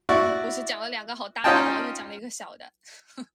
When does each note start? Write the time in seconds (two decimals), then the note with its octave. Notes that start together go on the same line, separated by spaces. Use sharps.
0.09 E4 F#4 D5 C#6
1.44 C#4 D#4 F4 D#5 G5 A5